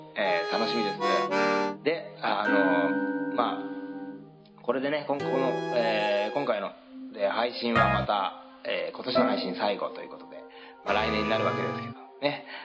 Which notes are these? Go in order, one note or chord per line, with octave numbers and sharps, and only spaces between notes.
G#4 G#5
F4 F#4 B4
G3 A#3 D4
C#4 D4 B4 A#5 F#6 G6
E3 F#4 G4 B4 G#5
C2 D#5 F5 G#5
B3 C4 D#5 E5
D#2 B3 E4 G#4 D5
A2 C3 A#3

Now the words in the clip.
えー、楽しみです。であのまあこれでねこの、えー、今回の配信はまた、え今年の配信最後ということで、まあ、来年になるわけですけどね。